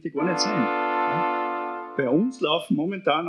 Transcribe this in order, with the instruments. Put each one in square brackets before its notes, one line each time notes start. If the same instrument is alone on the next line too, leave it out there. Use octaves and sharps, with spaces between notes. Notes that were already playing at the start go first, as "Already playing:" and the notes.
[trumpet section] B3 D4 F4 A4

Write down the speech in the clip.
die gar nicht sein. Ja? Bei uns laufen momentan